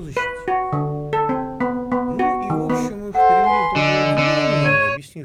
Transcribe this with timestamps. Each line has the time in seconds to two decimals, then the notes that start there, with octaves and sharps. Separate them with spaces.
0.17 B4
0.48 F#4
0.73 D3
1.13 A4
1.29 C4
1.60 B3
1.92 B3
2.19 F#4
2.50 D#3
2.70 B3
3.15 A4 C5 F#5
3.46 B4 G#5 C6
3.76 D3 D#5
4.18 D3
4.65 C#5 G#6 D#7